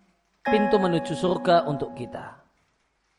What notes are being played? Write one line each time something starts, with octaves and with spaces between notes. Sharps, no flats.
B3 C#5 G#5 G#6 A#6